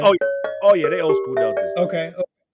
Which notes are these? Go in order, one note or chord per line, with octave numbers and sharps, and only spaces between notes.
C#5
D#5
A#4
G4
E5
D5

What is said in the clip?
Oh, yeah. oh yeah, they old school deltas. Okay.